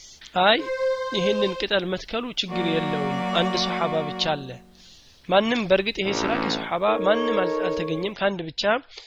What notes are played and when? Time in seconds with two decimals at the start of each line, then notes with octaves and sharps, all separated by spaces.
0.56 C5
2.48 F#3 A#3 F#4 D5
6.04 A1 D2
6.88 D#4 A4 A#4 C#5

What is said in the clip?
አይ ይህንን ቅጠል መትከሉ ችግር የለውም አንድ ሶሓባ ብቻ አለ። ማንም በእርግጥ ይሄ ስራ ከሶሓባ ማንም አልተገኘም። ከአንድ ብቻ